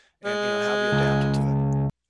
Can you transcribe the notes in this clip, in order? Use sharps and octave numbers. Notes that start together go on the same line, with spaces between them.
G#3
C#2